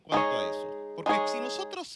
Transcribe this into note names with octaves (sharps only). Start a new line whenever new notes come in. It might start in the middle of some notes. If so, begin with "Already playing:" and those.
G#3 D#4 G#4 C#5
G#3 D#4 G#4 C#5